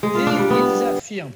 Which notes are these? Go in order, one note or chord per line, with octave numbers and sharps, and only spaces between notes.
G#3
F4
D4
G3
B3